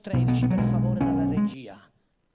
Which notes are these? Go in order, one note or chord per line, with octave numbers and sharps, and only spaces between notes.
B1 B2 B3
B3
B3
F#3
B1 B2 G#3
B1 B2 C#4
G#3